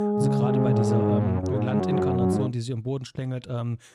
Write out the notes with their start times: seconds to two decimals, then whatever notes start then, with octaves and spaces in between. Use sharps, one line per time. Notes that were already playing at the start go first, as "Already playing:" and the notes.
Already playing: G#3
0.20 C#3
0.47 C3
0.74 A2
1.00 G#2
1.27 F#2
1.43 F#2
1.53 G#2
1.74 G#3
1.80 F#2 F#3
1.90 G#2
2.00 F#2
2.20 F#2
2.32 G#2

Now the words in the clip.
Also gerade bei dieser ähm, Landinkarnation, die sich am Boden schlängelt, ähm,